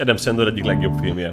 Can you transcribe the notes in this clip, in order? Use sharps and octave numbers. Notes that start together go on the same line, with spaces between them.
E1
D2 D3 A3 D4